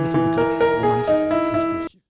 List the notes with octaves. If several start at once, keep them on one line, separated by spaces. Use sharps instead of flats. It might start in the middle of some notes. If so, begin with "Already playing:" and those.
Already playing: E3
E3
A#4
A#4
G#4
D#4
E4
E4